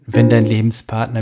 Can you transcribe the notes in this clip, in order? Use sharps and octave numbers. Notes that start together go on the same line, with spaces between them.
D4 F4 C5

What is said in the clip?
wenn dein Lebenspartner